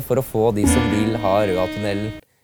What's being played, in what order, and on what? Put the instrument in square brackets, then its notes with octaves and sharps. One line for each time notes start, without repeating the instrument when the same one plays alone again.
[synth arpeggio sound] E2 C#4 [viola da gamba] A#3 B3 D4
[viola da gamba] D#4